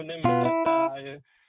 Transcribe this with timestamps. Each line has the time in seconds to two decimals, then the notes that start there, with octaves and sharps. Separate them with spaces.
0.24 B2 B3 F4
0.45 E4
0.66 E4